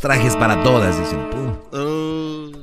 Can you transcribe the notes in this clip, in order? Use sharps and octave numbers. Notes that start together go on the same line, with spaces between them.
A3 D#4